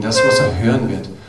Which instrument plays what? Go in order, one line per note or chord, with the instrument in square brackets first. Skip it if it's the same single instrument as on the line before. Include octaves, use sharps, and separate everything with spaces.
[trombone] C5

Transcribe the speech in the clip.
Das, was er hören wird.